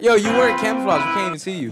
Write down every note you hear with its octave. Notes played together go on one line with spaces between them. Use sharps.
C4 F4 B4
C4
E4 B4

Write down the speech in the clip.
Yo, you wearing camouflage. We can't even see you.